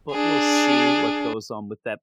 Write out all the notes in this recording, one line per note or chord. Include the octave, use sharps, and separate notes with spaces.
D4 G#4